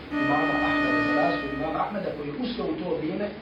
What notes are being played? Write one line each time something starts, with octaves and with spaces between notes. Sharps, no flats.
D4 D#5